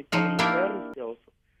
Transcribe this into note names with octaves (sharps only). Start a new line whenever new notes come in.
F3 D#4 F4
A#3 D4 E4 F4 G4 A#4